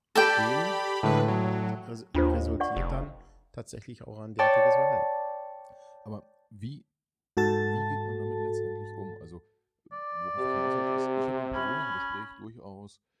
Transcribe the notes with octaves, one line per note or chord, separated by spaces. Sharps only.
G4 A4 D5 G5 B5
A2 D3 G#3 B4
F#3
D#2 D4 F4 C5
D5 F#5 C#6
F1
C#5 D5 G5 A5 D6
G#2 F#4 A4 A5 A6
D5
C3 G4
C#4 B5